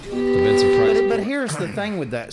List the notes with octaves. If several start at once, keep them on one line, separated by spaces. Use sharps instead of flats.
B3 G4